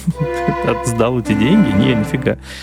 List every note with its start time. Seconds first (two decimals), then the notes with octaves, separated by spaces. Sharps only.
0.16 F4 B4
1.25 D3 E3 C4 D4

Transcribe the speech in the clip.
сдал эти деньги? Не, нифига.